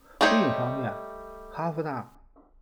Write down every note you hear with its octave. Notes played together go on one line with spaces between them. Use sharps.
G3 A3 D#4 C5 C#5